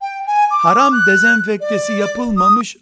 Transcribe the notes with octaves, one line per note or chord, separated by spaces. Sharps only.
G5
G#5
D6
F#6
D5
D#6